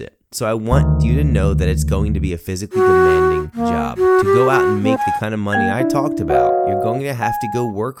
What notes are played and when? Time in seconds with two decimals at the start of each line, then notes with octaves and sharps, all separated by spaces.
0.72 D2 D#3
2.73 F#4
3.54 A#3
3.97 F#4
4.24 G4
4.50 F#4
4.82 C4
4.98 G#5
5.53 A#3 G5 G#6
5.80 D4 E4
6.30 F#4 B4 C#5 D#5 F5
7.23 G#5